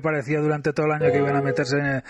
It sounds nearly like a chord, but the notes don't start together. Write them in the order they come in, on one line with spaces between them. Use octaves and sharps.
B4 F5 C5 G#4